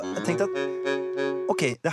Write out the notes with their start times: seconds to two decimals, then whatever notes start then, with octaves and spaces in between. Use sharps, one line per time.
0.01 F#2
0.12 G#2
0.24 A#2 F#4
0.54 C#3
0.85 C#3
1.16 C#3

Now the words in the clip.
jeg tenkte at OK, det